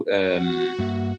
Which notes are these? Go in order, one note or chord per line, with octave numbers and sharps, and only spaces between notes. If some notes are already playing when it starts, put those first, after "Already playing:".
F#4
G2 A#3 E5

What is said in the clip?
Um, ehm,